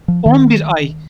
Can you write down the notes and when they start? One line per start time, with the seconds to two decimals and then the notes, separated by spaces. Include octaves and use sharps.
0.08 F3
0.26 D#3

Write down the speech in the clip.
11 ay